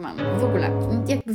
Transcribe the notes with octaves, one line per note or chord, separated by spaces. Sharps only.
G#2 D3 B3 C#4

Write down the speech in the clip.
mam. W ogóle. Jakby